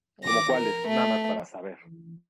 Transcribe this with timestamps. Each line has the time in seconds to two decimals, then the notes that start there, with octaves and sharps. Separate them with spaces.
0.24 D6 A#6
0.53 A#4
0.88 A3